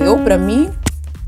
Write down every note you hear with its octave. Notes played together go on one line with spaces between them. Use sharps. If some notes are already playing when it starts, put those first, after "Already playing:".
C#4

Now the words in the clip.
Eu, para mim,